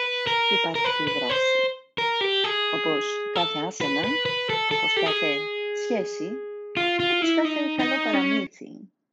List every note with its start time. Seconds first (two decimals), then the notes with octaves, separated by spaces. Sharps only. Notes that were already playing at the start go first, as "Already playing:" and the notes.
Already playing: B4
0.27 A#4
0.75 A#4
0.84 B4
1.07 B4
1.30 C5
1.98 A#4
2.21 G4
2.44 G#4
3.36 A4
3.81 B4
4.04 B4
4.26 B4
4.50 A4
4.71 A4
4.96 G4
5.06 G#4
6.77 F4
7.00 F4
7.22 E4
7.45 D#4
7.79 D#4
8.13 C#4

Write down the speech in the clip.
και υπάρχει και η δράση. Όπως κάθε άσανα, όπως κάθε σχέση, όπως κάθε καλό παραμύθι,